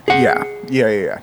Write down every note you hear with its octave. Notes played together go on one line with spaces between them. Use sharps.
G#4 F#5